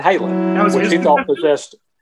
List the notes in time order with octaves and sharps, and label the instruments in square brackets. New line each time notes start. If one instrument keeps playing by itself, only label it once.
[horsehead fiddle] F#3 E4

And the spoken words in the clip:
Halen, which he thought possessed